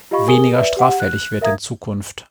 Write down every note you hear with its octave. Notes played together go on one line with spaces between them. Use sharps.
F4 G4 D#5 F5 B5 C#6
G4 G#4 A#4 G#5 D#6 G7
B4 D5 E5
G4 F#5
F#6
A#4 E5 F5 A#5 D#6 G#6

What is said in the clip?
weniger straffällig wird in Zukunft.